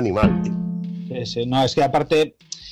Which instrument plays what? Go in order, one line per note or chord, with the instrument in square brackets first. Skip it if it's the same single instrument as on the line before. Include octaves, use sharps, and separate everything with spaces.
[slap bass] F3 G#3 A3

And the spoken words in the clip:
animal, tío. Sí, sí, no, es que aparte